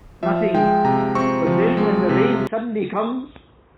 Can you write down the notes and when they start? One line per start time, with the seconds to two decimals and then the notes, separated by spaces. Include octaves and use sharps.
0.23 F3 E5
0.54 G#3 G5
0.84 C3 A#5
1.15 C4 C#6
1.47 F3
1.77 G#3
2.09 C3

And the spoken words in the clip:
nothing. But then when the rain suddenly comes,